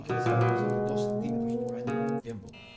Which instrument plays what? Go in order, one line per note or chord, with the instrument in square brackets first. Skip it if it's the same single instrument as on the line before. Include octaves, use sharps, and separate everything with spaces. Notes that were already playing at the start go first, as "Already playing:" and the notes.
[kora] B2
[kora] A#2 [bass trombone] F#3
[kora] B2
[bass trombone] G#3
G#3
A#3
B3
[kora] C#3 [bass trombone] A#3